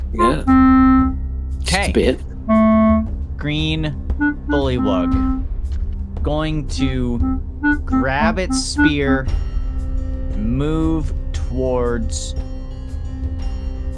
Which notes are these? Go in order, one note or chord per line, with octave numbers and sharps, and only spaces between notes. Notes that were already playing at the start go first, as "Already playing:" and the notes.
F4
C4
A3
D4
D4
C4
C4
C4
D4
C4
A3
C4
D4
C4